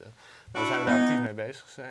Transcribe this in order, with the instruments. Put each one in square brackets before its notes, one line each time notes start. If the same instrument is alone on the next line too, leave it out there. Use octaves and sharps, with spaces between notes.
[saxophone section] D4 E4 F#4
[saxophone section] E3 D#4 [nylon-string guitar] B3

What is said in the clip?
eh, nou, zijn we daar actief mee bezig zijn.